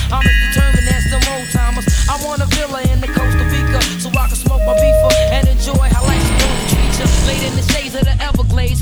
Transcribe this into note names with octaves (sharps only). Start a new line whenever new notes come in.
G#6 A#6 B6 D#7 F7 F#7
D4 D#4 G#4
D#5
B1 E3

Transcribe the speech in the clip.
I'm as determined as the old timers. I want a villa in the Costa Rica so I can smoke my beefer and enjoy how life's supposed to treat you. Laid in the shades of the Everglades.